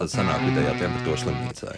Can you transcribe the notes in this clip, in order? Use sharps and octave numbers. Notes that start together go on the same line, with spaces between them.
B2
C3
B2